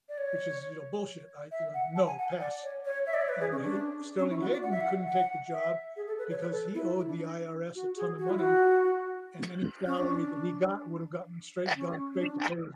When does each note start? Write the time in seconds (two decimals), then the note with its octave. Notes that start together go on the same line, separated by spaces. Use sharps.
0.09 D5
0.18 C#5
1.51 E5
1.74 F#5
1.96 A5
2.07 G#5
2.19 F#5
2.40 D5
2.63 C#5
2.85 C#5
3.06 E5
3.14 D5
3.22 C#5
3.29 B4
3.41 G#4
3.52 C#4
3.63 D4
4.19 C#4
4.30 E4
4.41 F#4
4.52 D5
4.63 F#5
4.71 E5
4.81 F#5
5.08 F#5
5.52 E5
5.96 G#4
6.07 A4
6.18 B4
6.30 C#5
6.41 B4
6.52 A4
6.75 E4
6.97 E4
7.08 D4
7.75 F#4
7.97 G#4
8.19 F#4
8.30 E4
8.39 F#4
9.86 C#4
9.98 D4
11.76 C#4
12.14 C#4
12.20 D4